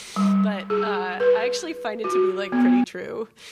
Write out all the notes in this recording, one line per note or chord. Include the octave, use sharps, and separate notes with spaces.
G3
G#4
B4
F#4
B3